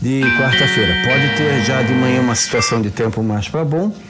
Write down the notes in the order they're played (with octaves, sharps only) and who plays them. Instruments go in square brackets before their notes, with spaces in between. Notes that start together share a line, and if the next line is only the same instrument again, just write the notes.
[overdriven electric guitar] A#2 [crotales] G6 D7
[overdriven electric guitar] F#3 [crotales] A#6 B6 G7
[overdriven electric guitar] G#2 A#3 [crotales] D7
[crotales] D6 C7